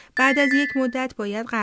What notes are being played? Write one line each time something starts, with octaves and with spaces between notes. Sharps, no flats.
A6
C7
B6
A6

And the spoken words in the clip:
بعد از یک مدت باید